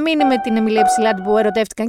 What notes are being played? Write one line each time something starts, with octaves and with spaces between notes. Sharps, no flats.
G5
F#5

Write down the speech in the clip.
μείνει με την Εμιλία Ψηλάτη που ερωτεύτηκαν